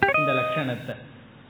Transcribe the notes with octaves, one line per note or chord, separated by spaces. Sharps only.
G4
C#5
D#5